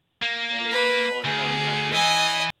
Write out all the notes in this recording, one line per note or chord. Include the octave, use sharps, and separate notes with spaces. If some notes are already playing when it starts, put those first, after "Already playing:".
A#3
B4
D2 G#4
E3 E4 D#5 G#5